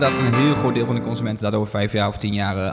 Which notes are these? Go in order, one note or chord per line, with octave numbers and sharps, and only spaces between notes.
F2 G3 C4 G4 C5
B1 B3 D4 A4 D5